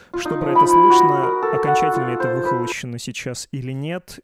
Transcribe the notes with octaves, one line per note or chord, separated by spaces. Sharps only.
F4
D#4
F3
B5
F4
F#4
A#4
A4
F#5
F4
C5
B4